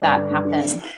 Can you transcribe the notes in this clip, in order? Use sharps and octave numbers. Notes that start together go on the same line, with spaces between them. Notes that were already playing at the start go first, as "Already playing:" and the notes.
G2 D4
D3
G2
D3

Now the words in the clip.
that happen?